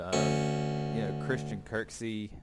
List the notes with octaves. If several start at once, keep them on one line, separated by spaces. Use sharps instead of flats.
D2 C#4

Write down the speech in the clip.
Uh, you know, Christian Kirksey,